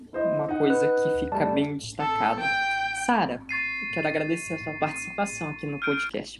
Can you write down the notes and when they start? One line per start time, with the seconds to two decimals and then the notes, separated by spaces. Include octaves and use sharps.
0.13 E4 C5 D#5
0.49 D#4 F#5
0.70 B4 F#6
1.32 G3 A3 A5
1.99 A4
2.40 G5
3.49 C#6 A6 C7 D#7
4.88 D#7
5.82 F6 G6 D7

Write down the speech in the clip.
uma coisa que fica bem destacada. Sara, quero agradecer a sua participação aqui no podcast.